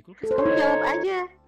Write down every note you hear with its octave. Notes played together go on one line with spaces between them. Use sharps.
A4
C5
C#5
D#4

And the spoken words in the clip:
kulkas kan Kamu banyak- jawab aja.